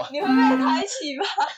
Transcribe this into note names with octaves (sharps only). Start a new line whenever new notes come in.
C4